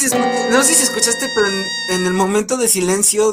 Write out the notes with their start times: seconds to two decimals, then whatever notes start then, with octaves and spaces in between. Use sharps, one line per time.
0.12 F3 A#3 B3 C#4 G4 A#5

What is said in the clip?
si, no sé si escuchaste, pero en, el momento de silencio